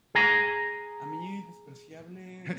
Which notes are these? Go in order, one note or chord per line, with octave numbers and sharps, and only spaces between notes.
G#4 G#5 A#5